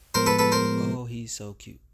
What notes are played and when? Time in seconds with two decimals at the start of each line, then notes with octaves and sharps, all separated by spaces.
0.14 A2 F3 G#3 B3 A#4 C5
0.26 A4 B4
0.39 A4 B4
0.52 A#4 C5